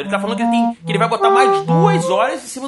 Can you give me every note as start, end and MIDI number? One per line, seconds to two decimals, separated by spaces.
0.01 0.34 55
0.38 0.68 58
0.81 1.06 52
1.20 1.58 67
1.68 2.02 52
2.03 2.34 72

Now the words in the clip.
Ele tá falando que ele, tem, que ele vai botar mais duas horas em cima